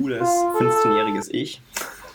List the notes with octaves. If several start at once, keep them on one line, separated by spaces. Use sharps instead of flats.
F4
A4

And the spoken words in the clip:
cooles 15-jähriges Ich.